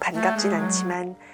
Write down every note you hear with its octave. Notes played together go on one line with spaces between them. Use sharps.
A3
G#3
F#3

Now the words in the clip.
반갑진 않지만